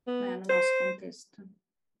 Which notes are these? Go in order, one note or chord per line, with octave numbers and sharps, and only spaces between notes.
B3
C5